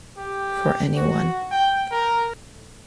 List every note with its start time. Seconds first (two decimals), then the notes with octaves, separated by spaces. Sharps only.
0.18 G4
0.97 F#4
1.51 G5
1.92 A#4